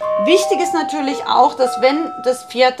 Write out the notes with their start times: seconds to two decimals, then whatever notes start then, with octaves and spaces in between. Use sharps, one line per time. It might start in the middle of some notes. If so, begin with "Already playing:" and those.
0.01 D#5 C6 C#6
0.43 G5
1.11 A#4
1.63 F#5 E6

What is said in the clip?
Wichtig ist natürlich auch, dass wenn das Pferd